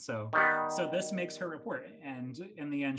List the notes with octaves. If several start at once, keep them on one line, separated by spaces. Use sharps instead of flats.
D#3 G3 B3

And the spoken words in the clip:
so so this makes her report and in the end